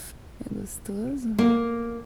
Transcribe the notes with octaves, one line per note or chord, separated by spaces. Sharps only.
A#3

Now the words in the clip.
É gostoso?